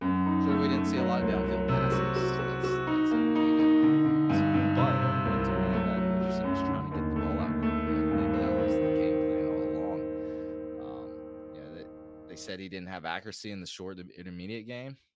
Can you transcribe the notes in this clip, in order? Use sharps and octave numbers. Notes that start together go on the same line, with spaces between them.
F#2
D#4
A3
A3
F#3
C2
F#3
C3
F#4
F#4
F#4
F#4
D#4
A#3
D#4
D#4
D3
D3
G2
G2
C3
C3
C2
F#3
A3
F#3
F#3
F#2
D3
D#2
A3
D#2
A3
D#3
G2
C4
D#3
D#3